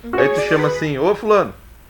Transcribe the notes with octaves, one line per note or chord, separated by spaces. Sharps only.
F#4
G#4 C#5
D5
B4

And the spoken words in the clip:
Aí tu chama assim, ô fulano,